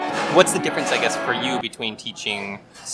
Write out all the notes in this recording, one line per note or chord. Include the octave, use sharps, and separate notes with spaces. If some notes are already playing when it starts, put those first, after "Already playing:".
Already playing: D4 F#4
G#2 E3 A3 C#4
F#2 D3 F#3 C#4 E4
C#4 E4
C#4 E4
E2 B2 F#3 B3 D4
C#4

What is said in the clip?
What's the difference, I guess, for you between teaching